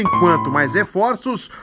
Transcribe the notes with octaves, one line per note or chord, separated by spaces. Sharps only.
C#6
A2 C6
B5